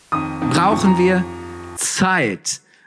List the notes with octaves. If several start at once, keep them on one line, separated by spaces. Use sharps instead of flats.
F2 D#3 D#6
F2 D#3
F2 F3 C#6
A#5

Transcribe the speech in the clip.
Brauchen wir Zeit,